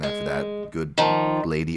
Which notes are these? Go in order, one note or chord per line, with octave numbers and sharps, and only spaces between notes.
G#3
D#3 F3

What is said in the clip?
that for that good lady